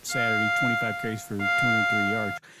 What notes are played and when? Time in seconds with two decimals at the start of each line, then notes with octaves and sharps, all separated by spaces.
0.11 F5
1.42 F5